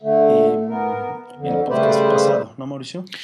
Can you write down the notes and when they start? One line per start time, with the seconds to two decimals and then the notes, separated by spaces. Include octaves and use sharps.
0.02 D3 A3
0.69 B3 A#4
1.37 F2 D3
1.70 C#3 G3 A3 B4 C5 D5